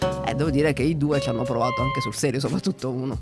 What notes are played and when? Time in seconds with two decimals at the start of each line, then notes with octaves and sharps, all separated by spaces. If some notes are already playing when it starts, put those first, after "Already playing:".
0.02 C#2 B2 D#3 F#3
1.14 C#5
1.61 C6